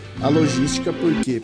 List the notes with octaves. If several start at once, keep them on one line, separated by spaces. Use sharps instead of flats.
F2 A#2 C4 C#6 E6 G6
C4
A3 C#4 G4 B4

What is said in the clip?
a logística, por quê?